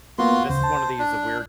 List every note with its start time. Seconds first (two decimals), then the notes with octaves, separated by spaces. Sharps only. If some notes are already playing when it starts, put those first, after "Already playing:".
0.19 A#3 B3 F4 F#4 C6
0.50 D2 C#3 C5
0.64 A5
0.99 D4